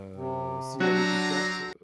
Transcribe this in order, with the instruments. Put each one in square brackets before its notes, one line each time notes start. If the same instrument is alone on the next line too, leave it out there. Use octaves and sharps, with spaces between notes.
[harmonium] C3
[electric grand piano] F#3 [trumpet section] C4 A#5 [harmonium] D4 [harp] F#4